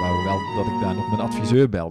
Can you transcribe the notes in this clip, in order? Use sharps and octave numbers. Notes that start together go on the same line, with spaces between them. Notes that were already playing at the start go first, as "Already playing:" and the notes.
Already playing: F#2 D#3 G#3 B5
A#2 F#3 A#5
A#2 G#3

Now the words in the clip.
Waar we wel dat ik daar nog mijn adviseur belde.